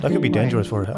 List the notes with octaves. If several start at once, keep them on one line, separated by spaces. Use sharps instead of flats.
F3 G#3 D4